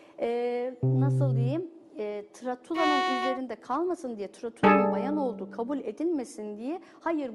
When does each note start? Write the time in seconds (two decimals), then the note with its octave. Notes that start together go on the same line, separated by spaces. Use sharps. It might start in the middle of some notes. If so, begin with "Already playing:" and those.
0.83 C3
2.76 F#4
4.63 G3 G#4 A4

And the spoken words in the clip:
e, nasıl diyeyim e, Tratula'nın üzerinde kalmasın diye, Tratula'nın bayan olduğu kabul edilmesin diye, hayır